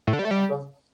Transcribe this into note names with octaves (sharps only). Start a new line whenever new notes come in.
A2
D3
G3
A3
G3